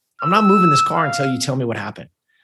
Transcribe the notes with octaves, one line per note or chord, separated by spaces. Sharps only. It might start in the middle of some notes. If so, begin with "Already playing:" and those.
E6
F5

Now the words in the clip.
I'm not moving this car until you tell me what happened.